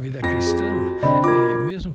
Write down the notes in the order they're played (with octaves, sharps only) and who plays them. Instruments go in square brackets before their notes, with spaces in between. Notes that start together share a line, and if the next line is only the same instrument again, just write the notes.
[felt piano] F2 A#6
[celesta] G#4
F#4
[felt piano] D3 C4 [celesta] D5 D#5 B5
[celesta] F4 G#6 [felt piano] A#4 D6